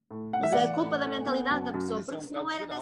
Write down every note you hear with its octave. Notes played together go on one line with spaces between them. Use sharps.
A2
A2 F#5
E5
E3 D5 F#5
A2
A3
B3
F#2
F#2